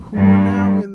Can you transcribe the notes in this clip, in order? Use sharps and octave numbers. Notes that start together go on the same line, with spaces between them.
G2